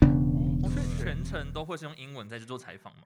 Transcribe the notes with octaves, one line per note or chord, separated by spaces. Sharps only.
E1 C#3 B3 D4